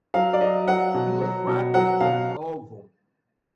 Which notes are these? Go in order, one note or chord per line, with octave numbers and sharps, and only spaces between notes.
F#3 F5
D5
F#3 D#5
F#3 F#5
B2
F#3
B2
F#3 F#5
B2 F5